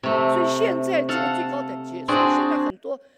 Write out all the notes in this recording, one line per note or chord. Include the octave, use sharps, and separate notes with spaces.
C3 A3
A4 F5 F#5
C4 D4 F#4 G#4 D5